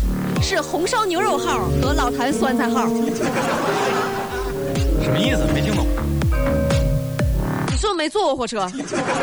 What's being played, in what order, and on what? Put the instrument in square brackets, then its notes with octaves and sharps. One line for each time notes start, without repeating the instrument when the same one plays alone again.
[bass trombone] D#2
[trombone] B2 [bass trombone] A#3
[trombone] C#3
[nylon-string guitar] A3 [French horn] A#3
[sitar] G4
[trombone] C#3
[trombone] D#3 [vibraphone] D4 E4 C5
[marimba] F#2 B2 D#3 C4 C#5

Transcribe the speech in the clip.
是红烧牛肉号和老坛酸菜号。什么意思？没听懂。你是不是没坐过火车？